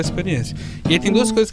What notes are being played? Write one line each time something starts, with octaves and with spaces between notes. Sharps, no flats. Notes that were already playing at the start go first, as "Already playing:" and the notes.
G1 D#2 A#3
B2
A3 A4